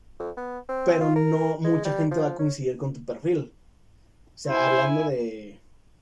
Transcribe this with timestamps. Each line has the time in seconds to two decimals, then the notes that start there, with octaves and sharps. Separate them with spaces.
0.19 F2
0.37 B3
0.69 C4
1.00 F4
1.16 A#4
1.64 G#3
1.85 G3
2.11 F3
2.39 C#4
4.48 E4 C5 G#5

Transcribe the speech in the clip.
pero no mucha gente va a coincidir con tu perfil. O sea, hablando de...